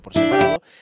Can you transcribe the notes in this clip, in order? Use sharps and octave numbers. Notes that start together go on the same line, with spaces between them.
D4 E4
G4
E4